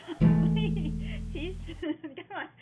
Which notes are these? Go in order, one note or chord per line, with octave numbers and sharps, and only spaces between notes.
E1 E3 G#3 A3